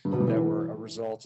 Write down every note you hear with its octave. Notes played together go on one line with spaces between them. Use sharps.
G2
B2
G3
E3